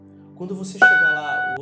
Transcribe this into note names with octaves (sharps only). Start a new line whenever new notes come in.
F#5